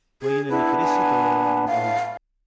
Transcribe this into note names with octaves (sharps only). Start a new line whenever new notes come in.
G#4
B3 D4 E4 B4
G#5
A2 A3 F5